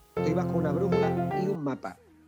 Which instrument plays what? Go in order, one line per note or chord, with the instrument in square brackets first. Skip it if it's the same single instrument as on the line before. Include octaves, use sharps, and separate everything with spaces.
[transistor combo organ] F2 C3 F3 [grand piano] A4
[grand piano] A4
G4
F4
[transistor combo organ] D3 A3 [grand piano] G4